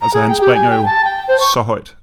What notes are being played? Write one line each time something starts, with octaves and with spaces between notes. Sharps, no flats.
A#5
G#4
G5
G4
G#5
G5
A5
G5
C5
C#6